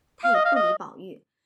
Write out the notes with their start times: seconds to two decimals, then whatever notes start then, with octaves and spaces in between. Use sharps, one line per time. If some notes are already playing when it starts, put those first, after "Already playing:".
0.24 F5
0.35 D#5
0.45 F5
0.56 D#5